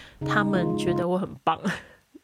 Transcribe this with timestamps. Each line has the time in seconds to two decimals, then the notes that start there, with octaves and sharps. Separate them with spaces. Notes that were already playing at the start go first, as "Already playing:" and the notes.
0.21 C#3 D#4
0.37 D#4
0.54 F3 G#3 F4
0.70 D#4
0.87 C#3 F4